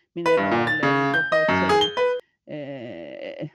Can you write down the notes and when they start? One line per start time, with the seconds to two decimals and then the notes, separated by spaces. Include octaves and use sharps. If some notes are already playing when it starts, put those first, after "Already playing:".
0.26 B4
0.37 G2
0.51 A#2
0.67 A6
0.83 C#3
1.14 G6
1.32 D#5
1.49 F#2
1.69 G#4
1.81 G7
1.97 B4